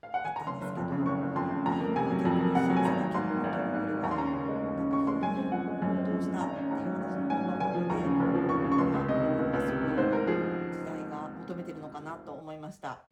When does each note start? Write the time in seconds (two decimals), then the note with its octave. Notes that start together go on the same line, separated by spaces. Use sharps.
0.03 F5
0.14 F#5
0.25 G#5
0.36 A#5
0.47 F#1 C6
0.62 F#1
0.77 F2
0.92 C#3
1.06 F#1 C#6
1.22 F#1
1.36 F2 C6
1.51 C#3
1.66 F2 A#5
1.81 A#3
1.96 C3 G#5
2.10 F#3
2.25 F2
2.40 A#3
2.55 C3 F#5
2.70 F#3
2.76 G#5
2.85 G#1 A#5
2.99 G#1
3.14 G#2 C6
3.30 D#3
3.44 G#1
3.59 G#1
3.74 G#2
3.89 D#3
4.03 D#2 A#5
4.11 C6
4.18 C#4 A#5
4.33 C#3
4.48 G#3
4.63 D#2
4.77 C#4
4.92 C#3 C#6
5.07 G#3 C6
5.22 F#2 G#5
5.37 C4
5.52 F3 F#5
5.67 G#3
5.82 F#2 G#5
5.97 C4
6.11 F3
6.26 G#3
6.41 G#1 A#5
6.56 C#4
6.71 G#2 A#5
6.85 F#3
7.01 G#1
7.15 C#4
7.30 G#2 G#5
7.45 F#3
7.60 F1 G#5
7.75 F3
7.90 D#2 A#5
8.05 C#3
8.20 F1
8.34 F3
8.49 D#2 C#6
8.64 C#3
8.72 C#6
8.78 C#2 C6
8.94 C#2
9.08 C3 D#5
9.23 D#3
9.39 C#2
9.53 C#2
9.68 C3
9.83 D#3
9.97 G#2 C5
10.12 G#2 A#4
10.27 F3 G#4